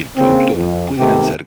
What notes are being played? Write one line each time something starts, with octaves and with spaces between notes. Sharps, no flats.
C#3 A#3 C4
F2
G#2 C3 D#3 A3 B3 G4